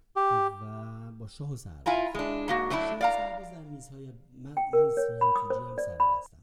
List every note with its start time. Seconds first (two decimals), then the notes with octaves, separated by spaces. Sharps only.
0.16 G4
1.86 E4 F4 G#5 A#5
2.15 G#3 D4
2.48 G#2 A#3 F#4
2.70 F#3 A3 C#4 D4 E4
3.01 D5 F5 A#5
4.57 G5
4.73 A#4
4.97 C#5
5.21 B5
5.36 D#6
5.50 C5
5.78 D5
6.00 B5